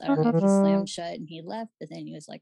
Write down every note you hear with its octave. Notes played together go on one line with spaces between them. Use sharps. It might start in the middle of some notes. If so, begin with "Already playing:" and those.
C#4
D#3
A#3
E3
G3